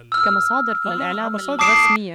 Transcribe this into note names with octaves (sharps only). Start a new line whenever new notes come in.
E6 F6
A5 D6 D#6 C7 D7 E7